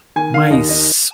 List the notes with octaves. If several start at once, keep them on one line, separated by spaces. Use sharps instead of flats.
D#3 G#5
D#3 F5
D#2 D#5
D#3 D#5